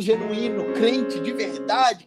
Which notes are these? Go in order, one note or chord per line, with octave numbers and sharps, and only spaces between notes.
F#3
G#3
C4
C4
C#4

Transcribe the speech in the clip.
genuíno, crente de verdade,